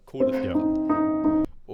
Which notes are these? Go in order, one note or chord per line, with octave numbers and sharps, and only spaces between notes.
C4
D#4
D#4
D#4